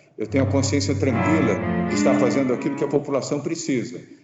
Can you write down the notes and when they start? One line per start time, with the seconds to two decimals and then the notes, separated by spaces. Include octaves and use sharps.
0.27 G2
1.10 A#2 F#3 E4
1.59 F2 A2 F3
1.87 G#3 D4
2.50 C#3